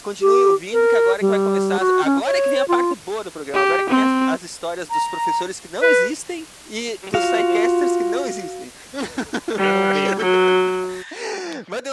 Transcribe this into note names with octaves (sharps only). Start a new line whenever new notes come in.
G4
A#4
G3
F#4
C#4
C#5
F4
G4
C4
A#5
B4
F4 F#4 F5
G3
F#3